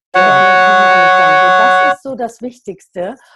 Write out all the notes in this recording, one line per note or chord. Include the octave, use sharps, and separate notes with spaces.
C#5 F#5